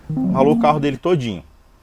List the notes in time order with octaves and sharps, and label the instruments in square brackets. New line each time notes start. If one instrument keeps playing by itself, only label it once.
[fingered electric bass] D#3
C4
F#3
A3
A#3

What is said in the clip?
Ralou o carro dele todinho.